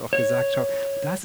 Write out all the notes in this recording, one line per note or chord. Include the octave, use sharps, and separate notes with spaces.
C#5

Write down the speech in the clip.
auch gesagt, schau, das